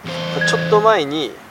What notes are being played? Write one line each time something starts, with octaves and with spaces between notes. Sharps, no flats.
E2 C5
G#6